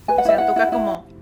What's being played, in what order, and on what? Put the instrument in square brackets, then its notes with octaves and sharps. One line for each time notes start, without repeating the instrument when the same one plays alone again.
[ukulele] B4 G#5
F#5
E4 E5
E4 F#5
E4
E4